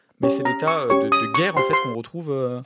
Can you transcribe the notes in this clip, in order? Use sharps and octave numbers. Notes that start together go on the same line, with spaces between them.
C#4 G4 C#5
A#5
C#6
C#4 G4 C#5 C#6
D#6
C#6
G4 C5 C6
C6